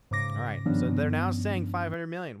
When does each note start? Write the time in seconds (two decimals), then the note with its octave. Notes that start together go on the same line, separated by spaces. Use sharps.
0.11 G#2 C#3 D6 A#6
0.66 G2 D#3 F3 B3 C#4 D4